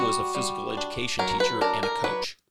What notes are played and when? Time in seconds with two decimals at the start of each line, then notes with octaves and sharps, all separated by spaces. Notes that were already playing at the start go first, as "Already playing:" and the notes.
Already playing: G3 F#4
0.35 G3
0.77 D4
1.19 F#3 A#4
1.40 B4
1.61 D4 A#4
1.83 A#4
2.04 F#3 B4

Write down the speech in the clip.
was a physical education teacher and a coach.